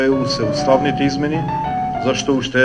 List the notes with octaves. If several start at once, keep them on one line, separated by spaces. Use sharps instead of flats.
D3 F3 B3 C#5
D3 F3 G#3 D4 F#4 D5
F#5
F#2 D3 F3 G#3 B3
F2 C#3 F3
F2 D3 F3 G#5
A5
F2 C#3 G#3 B3 F#5
B2 G#3 F5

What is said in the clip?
ЕУ се уставните измени, зашто уште